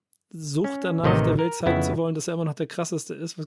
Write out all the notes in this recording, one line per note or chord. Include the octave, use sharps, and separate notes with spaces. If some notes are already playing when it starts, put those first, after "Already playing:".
C#4
A1 C3 D#3 D#4 D#5
A#4
F2 C#3 B3 E4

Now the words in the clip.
Sucht danach, der Welt zeigen zu wollen, dass er immer noch der krasseste ist, was